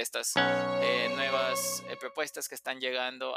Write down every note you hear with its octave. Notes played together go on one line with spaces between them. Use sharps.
B1 C#4 C#5 F#5 C#6